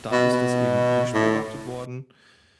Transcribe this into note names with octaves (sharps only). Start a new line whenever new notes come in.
B2
B2
A2